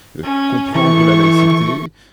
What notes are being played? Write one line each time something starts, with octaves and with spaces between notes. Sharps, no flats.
C#4
E3 A3 C#6